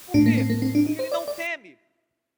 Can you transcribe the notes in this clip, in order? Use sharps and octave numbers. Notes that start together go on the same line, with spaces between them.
A2 D4
A#3
C4
A#3
C4
D4
D#4
C5
D5
D5